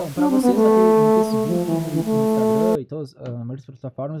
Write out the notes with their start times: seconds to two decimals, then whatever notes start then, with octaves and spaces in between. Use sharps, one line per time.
0.17 D4
0.31 C4
0.42 B3
0.55 A3
1.30 A3
1.48 F3
1.67 E3
1.92 E3
2.05 A3